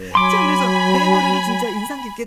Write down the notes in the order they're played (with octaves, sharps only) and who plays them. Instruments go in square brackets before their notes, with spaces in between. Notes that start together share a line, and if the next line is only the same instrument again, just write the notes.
[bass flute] F#3 [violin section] G#5 B5 [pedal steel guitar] C6 D6